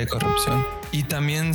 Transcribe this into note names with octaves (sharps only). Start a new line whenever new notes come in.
G#4